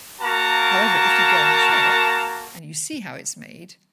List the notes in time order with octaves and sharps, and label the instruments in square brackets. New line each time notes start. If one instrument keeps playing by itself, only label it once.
[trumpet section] A#3 F#4 A#4 A5 A#5